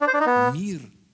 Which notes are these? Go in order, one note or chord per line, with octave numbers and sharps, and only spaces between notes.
D4
C5
D4
D#4
B3